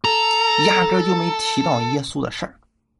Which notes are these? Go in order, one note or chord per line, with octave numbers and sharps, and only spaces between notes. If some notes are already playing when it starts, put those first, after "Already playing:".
A4 A#5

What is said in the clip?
压根就没提到耶稣的事儿，